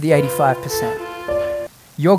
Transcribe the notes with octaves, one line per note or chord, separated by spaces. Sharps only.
F4 B4
A4
F4
D5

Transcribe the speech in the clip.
the 85%. Your